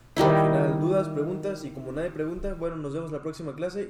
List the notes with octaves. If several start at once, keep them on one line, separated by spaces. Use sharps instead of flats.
D#3 G3 D#4 E4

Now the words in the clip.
y al final dudas, preguntas y como nadie pregunta, bueno, nos vemos la próxima clase